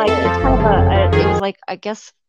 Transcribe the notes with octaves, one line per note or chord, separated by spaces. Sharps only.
F2 A4
F3
G1
C#3
F2
F3
D#3 G#4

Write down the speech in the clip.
like it's kind of a, a it was like i guess